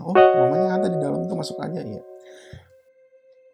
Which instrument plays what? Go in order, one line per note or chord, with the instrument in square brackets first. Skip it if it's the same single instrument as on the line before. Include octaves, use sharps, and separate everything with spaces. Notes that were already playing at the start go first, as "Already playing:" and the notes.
[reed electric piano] F#4 C#5 D#5 F#5